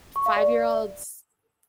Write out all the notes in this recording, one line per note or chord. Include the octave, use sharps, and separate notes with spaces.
C#6
F5
D5